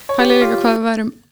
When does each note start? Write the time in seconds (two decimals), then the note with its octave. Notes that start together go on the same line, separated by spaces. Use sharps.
0.09 C#5
0.20 G4
0.30 G4
0.41 F4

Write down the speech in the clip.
Pælið líka hvað við værum